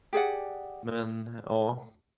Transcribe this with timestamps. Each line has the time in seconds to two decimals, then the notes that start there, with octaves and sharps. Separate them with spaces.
0.13 G4 G#4 D5 F#5